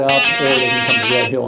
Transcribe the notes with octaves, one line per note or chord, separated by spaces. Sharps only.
B3
A#3
B3
A#3
A#3
A3
A#3